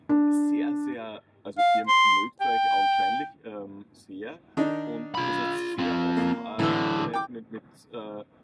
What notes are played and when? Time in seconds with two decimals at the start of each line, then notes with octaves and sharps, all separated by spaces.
0.09 D4
1.58 F5
1.87 C6
2.41 G5
4.57 D#3 D4 D#4
5.15 F4 B5
5.79 C4 F4
6.17 A#3
6.59 A2 D3 E3 E6
7.14 G5 D6